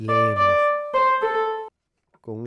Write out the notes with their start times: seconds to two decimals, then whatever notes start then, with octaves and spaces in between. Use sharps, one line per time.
0.08 D5
0.37 D5
0.94 C5
1.22 A4